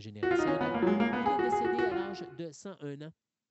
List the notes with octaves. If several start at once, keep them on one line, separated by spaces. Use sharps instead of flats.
F#4
F4
D#4
C#4
B3
A#3
F#3
G#3
A#3
B3
G#4
F#4
G#4
F#4
F#4
F4